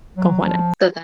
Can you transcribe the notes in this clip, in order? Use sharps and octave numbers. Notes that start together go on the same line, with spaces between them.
F#3
F3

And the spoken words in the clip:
con Juana. Total.